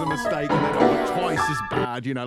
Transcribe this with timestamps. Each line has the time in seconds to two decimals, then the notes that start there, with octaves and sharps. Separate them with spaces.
0.06 B5 G#6
0.25 D#5 E5
0.49 F1 D3 E3 G#3 A#5 B5
0.80 A#3 B3 D4 E4 F#4 G4
1.36 A5 D6 E6 G#6 A6
1.72 F1 G3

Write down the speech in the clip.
a Oh, mistake and then oh but twice is bad you know?